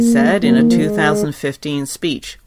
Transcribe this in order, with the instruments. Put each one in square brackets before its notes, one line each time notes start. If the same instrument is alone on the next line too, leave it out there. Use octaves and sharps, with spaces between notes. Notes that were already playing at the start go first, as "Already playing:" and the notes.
Already playing: [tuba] A#3
[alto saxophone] G#3
[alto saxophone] F#3 [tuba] A#3
[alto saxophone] D#3
F3
G#3